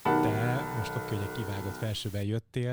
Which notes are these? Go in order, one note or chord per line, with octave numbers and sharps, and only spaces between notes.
B1 D#3 G4 F#5 A5 B5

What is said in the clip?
te most oké, hogy egy kivágott felsőben jöttél.